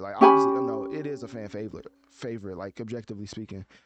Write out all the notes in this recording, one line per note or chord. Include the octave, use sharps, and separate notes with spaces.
C#4 G4 G#5 B5